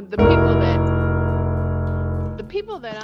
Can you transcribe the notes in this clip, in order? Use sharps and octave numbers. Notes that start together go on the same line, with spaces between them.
F1 E4 F#4 A#4